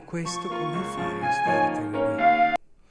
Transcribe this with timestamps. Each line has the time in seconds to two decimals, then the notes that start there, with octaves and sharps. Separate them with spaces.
0.25 F3 C#6
0.50 A#3 F4
0.74 C#2
0.97 C#3 F3
1.22 C#3 G#5
1.45 F3 A#3 D#4 C#5
1.69 D#3
1.93 A#3 C#4 A#4 C#5
2.18 D#2 F5